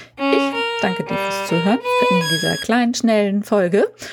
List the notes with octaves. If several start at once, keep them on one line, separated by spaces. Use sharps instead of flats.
C#4
A#4
G3
A#4
B4
G#6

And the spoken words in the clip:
Ich danke dir fürs Zuhören in dieser kleinen, schnellen Folge.